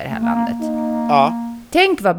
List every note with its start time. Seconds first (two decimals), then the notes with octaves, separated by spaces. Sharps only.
0.09 A3
0.22 A#3
0.34 A#3
0.47 A#3
0.60 D#4